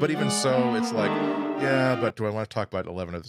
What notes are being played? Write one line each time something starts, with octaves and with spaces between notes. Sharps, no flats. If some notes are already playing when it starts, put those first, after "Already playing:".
G#3 D5 F#5
A#3 B3
D3 D#3 G3 G#3 D4 E5
C4 F4 D#5 F5 G5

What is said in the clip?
But even so, it's like. Yeah, but do I want to talk about eleven of the?